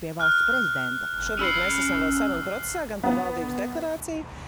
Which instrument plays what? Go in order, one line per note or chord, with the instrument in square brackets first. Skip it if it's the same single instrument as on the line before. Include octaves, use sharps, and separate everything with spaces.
[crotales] F6 F#6
[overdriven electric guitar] C#4 B5 [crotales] E6 C7
[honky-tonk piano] B3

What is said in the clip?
pie valsts prezidenta. Šobrīd mēs esam vēl sarunu procesā gan par valdības deklarāciju,